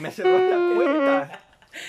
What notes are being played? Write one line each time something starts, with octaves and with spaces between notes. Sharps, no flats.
F#4
F4
C#4
D#4
C#4